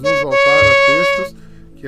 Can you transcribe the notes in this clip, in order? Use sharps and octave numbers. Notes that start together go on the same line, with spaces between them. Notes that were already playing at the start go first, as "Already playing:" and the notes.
C#5
C#5